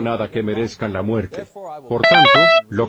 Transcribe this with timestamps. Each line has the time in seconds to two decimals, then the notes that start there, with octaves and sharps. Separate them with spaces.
2.04 E5
2.15 G5
2.25 C#5
2.36 E5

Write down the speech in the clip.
nada que merezcan la muerte. Por tanto, lo